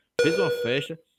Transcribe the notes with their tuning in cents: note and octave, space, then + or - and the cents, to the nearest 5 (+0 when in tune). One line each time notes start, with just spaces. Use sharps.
B4 -40